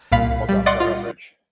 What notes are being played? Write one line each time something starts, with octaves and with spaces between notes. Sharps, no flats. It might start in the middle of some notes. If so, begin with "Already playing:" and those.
C2 A#2 F5 B5 C7
G3
D5 D#5 F#5 C6
F4